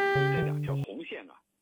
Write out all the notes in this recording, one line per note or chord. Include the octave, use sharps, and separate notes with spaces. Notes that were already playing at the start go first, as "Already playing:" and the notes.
Already playing: G4
C#3
E3
D3
C#3